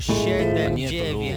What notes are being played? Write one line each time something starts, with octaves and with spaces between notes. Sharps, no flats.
A2 G#3 A3
A2 F3 A3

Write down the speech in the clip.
7, nie, to 9.